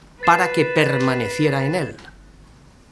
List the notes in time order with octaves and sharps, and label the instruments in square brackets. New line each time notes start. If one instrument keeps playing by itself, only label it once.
[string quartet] B4 [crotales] A6 C7 E7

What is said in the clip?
para que permaneciera en él.